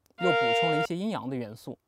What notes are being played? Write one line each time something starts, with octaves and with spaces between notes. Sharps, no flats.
A#4 F5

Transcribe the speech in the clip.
又补充了一些阴阳的元素。